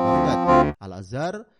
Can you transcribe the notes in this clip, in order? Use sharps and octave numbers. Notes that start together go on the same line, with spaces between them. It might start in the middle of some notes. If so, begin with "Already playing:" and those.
Already playing: F3 C4
D2
F3
D2 C4 F4